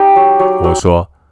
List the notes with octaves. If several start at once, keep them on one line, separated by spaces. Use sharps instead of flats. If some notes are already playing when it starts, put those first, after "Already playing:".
Already playing: D#4 G4
F#3
F#3
F#3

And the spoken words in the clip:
我说